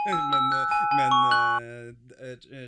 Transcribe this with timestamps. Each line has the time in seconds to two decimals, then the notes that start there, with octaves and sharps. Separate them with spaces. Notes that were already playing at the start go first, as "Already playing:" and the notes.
Already playing: G#5
0.13 E6
0.33 E6
0.52 F#6
0.71 G#5
0.91 G#5
1.11 C#6
1.31 F#6 F#7